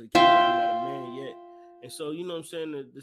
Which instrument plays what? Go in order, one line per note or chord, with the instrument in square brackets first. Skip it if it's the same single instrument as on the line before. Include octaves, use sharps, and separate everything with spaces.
[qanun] F4 E5 G5